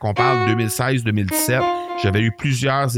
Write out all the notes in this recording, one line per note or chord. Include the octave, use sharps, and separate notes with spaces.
F#4
D#4
F4
F4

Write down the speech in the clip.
on parle 2016-2017, j'avais eu plusieurs